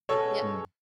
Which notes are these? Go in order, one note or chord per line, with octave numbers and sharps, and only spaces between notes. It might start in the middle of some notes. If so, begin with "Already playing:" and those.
B2 G#3 C#4 A4 C#5